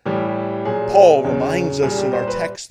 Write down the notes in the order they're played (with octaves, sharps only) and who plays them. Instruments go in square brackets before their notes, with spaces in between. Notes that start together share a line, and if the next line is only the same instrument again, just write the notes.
[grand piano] A2 E3 G3 G4
A#2 F#3 G#4
E2 C#3 F#3
A#2 G3 G#4
G4
C5
B4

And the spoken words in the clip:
Paul reminds us in our text